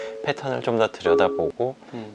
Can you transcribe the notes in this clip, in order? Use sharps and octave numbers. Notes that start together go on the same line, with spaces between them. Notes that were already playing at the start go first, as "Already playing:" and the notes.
Already playing: A4 C#5
C#4 E4 G#4